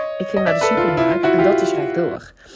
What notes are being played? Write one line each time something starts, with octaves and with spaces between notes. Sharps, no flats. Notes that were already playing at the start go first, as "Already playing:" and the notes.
Already playing: C#5 D#5
D#5
D5 E5
A4 B4
F4
F4
E4
F4
E4 F#4
F4 G4